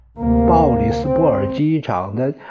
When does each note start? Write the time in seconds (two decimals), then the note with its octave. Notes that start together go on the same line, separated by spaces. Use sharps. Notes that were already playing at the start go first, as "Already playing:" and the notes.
0.19 D2 C3 A#3
1.06 C4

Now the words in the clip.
鲍里斯波尔机场的